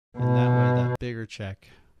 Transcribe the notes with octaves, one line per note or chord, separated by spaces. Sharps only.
B2